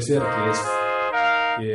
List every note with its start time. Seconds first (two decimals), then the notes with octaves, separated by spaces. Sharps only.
0.18 A#3 D#4 C5 D#5
0.63 F4 G#4 C5 D#5
1.10 D#4 A#4 F5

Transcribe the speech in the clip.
ser que, es, que